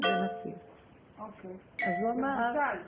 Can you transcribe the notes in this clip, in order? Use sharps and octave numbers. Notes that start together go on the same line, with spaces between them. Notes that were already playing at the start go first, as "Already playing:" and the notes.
A4 C5 F5 D6 F#6 G7
F5 B6 C#7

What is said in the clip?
זה נשים. אוקיי. אז הוא אמר... מבושל,